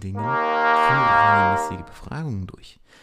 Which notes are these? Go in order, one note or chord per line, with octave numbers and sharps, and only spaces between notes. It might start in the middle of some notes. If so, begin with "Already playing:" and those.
D#2 A#3